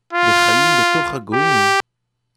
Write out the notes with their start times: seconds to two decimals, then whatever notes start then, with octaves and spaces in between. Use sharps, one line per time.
0.13 F4
1.34 G4